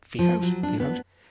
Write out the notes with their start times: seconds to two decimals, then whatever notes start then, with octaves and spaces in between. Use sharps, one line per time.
0.19 F3
0.43 F#3
0.63 D4
0.80 B3